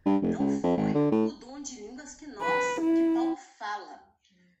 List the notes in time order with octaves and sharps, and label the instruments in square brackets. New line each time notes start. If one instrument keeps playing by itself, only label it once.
[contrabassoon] G2
F1
C#2
F2
G#1
D3
A2
[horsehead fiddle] B4
E4